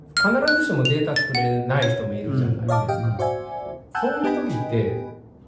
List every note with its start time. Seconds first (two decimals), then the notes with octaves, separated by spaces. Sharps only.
0.17 F6
0.48 F#6
0.85 F7
1.16 A6
1.35 F#5
1.82 C#5
2.68 C#5 D#5 F5 A5 D6
2.88 G4 D#5 F5 G5
3.19 F#4 C5 D5 E5 G#5
3.95 F#5 G#5 A5 E6 F#6 G6
4.24 B3 G4 D#5 G5 G#5 B5